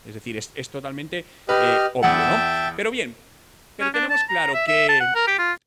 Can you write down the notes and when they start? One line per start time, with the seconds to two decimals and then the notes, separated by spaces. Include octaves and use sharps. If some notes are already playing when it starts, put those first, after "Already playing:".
1.49 G4 B4 D#5 F6
2.03 E2 E5 F#5 G5 A5
3.81 C#4
3.94 D4
4.10 A5
4.29 A#5
4.54 E5
4.68 E5
4.89 A5
5.00 F#5
5.15 A#4
5.27 G4
5.39 F4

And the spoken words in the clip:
Es decir, es, totalmente eh, obvio, ¿no? Pero bien, pero tenemos claro que